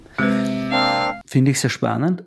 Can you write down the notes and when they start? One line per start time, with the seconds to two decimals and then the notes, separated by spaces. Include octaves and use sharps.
0.18 C3 G#3 B4
0.72 A#3 C4 D4 F5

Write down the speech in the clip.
Ja. Finde ich sehr spannend.